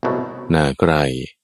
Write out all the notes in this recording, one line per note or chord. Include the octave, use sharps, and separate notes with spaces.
C2 B2 F#3 A3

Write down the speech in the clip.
น่าใกล้